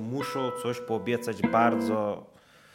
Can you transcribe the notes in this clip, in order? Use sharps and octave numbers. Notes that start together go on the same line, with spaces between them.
B4 E6
A#3 E4 B4 C5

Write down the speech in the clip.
muszą coś poobiecać bardzo,